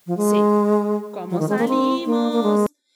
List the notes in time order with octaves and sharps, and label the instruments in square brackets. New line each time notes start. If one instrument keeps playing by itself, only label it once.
[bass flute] F3
G#3
F3
D#3
G#3
A#3
C4
A#3
A#3
G#3